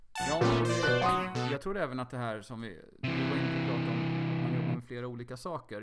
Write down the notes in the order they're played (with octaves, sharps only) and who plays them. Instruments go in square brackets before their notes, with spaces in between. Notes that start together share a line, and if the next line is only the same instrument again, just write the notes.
[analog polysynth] A#1 F#5 A5
[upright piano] A#2 [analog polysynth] A3 B3 C#4
[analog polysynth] C5 D5
[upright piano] B2 F#6
[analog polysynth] F#3 [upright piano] F#5 C6 D#6
[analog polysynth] B2 A4
[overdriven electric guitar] C3 E3